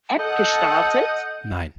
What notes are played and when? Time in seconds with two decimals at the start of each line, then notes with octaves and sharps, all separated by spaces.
0.19 A4 D#5 F#5 G6